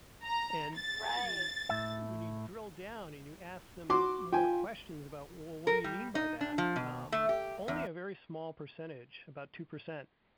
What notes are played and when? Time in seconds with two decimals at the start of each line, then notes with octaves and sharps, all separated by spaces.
0.24 A#5
0.75 A6
1.69 A2 E5
3.89 F#4 C6 D6
4.33 F4 G5 G#5
5.67 A#4
5.84 G3
6.15 D#4
6.41 D4
6.58 F3
6.76 B2
7.12 A3
7.29 G4
7.68 E2